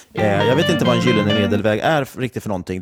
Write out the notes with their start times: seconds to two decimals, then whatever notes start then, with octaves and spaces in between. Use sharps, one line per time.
0.18 F3 G4
0.35 D3
0.40 A#4
0.51 G2
0.62 D5
0.69 A#3
0.84 F3 C5
1.02 D3 C5
1.18 G2
1.30 D5
1.35 A#3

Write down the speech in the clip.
Eh, jag vet inte vad en gyllene medelväg är riktigt för någonting.